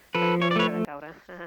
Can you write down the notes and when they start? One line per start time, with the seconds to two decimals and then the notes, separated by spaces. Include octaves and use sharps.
0.15 F3 A4 B4
0.42 C#5
0.51 D5
0.56 A3 B4 C#5